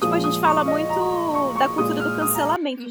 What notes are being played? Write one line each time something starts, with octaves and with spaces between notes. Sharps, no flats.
A#2 F3 G#3 D#6
D#6
C#6
D#5
A#5
C#6
C#6
A#2 G#3 D#6
F6
D#6
A#5